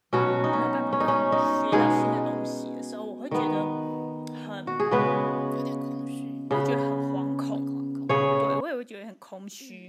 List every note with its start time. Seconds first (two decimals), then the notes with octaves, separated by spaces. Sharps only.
0.13 B2 F#3 B3 C#4 F#4
0.44 D#4
0.53 C#4
0.93 C#4
1.00 D#4
1.08 C#4
1.32 D#4
1.72 B2 G#3 B3 D#4 G#4
3.31 D#3 B3
4.67 F#4
4.80 G#4
4.91 C#3 G#3 B3 F#4 B4
6.51 C#3 B3
8.09 C#3 B3 G#4 C#5